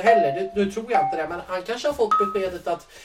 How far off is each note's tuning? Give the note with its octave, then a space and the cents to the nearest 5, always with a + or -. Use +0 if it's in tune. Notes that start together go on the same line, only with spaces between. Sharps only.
F5 -40
G5 -15
D#6 +35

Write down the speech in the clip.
heller, nu tror jag inte det, men han kanske har fått beskedet att